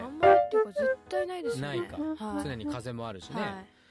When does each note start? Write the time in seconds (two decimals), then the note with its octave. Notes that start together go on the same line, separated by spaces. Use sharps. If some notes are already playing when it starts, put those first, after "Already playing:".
0.23 G4 D5 F5
0.52 A4
0.76 D5
0.82 C5
1.13 D5
1.43 A#4
1.73 F4
1.97 D4
2.03 D#4
2.32 D4
2.63 D4